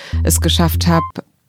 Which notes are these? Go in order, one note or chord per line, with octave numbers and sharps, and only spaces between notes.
E2
F2
C6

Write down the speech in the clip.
es geschafft habe,